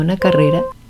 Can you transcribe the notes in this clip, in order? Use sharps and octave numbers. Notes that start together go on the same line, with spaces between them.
C5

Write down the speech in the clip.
una carrera